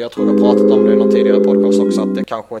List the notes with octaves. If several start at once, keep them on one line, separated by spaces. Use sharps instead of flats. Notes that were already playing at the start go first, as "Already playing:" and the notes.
G#3 C4 D#4 G#4
G4 B4
G#4 C5
G#4 C5
G#3 C4 F4 G#4 C5
G4
G#4
G4 B4
G#3 D4 F4 G4 B4
G3 C4 F4